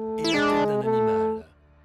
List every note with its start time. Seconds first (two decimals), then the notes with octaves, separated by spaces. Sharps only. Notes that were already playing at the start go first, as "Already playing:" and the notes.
Already playing: A3
0.24 E4
0.33 G#3 D4
0.84 A3